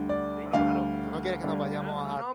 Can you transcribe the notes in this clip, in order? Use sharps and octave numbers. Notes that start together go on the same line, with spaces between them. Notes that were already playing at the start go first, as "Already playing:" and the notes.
Already playing: D2 D3 G3 D4
D5
D2 D3 G3 D4 F5
D2 D3 G3 D4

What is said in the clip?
de Bueno, hecho, claro, pero- ¿Tú no quieres que nos vayamos No, no, a no,